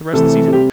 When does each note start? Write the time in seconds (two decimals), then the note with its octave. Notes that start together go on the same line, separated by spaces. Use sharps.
0.13 C3 E3 A3 A4
0.48 C3 G3 G4